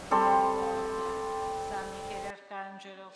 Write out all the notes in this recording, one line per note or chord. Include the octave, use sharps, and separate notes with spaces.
G3 C4 A4 C6